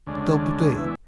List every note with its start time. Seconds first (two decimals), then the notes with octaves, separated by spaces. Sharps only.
0.06 D2 C#3 G#3 D4
0.76 E3 B3 E4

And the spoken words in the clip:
都不对。